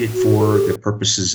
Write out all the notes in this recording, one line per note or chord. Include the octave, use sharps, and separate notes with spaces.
F#4
A4
G4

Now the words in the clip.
it for the purposes